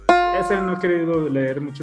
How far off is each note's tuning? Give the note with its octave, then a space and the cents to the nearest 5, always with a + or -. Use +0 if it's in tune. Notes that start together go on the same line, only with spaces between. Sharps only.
F4 +20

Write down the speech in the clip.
Ese no he querido leer mucho